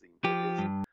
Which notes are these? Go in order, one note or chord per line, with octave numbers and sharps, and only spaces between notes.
F3 G4
G2